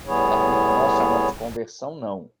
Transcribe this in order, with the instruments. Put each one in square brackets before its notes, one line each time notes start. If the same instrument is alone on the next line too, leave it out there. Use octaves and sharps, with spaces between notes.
[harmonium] A2 G3 B3 E4 G#4 C#5